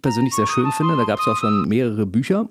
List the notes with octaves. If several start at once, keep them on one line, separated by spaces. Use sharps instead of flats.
A#5
C#6
D#6
A5
C6
D#6
E6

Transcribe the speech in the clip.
persönlich sehr schön finde. Da gab es auch schon mehrere Bücher.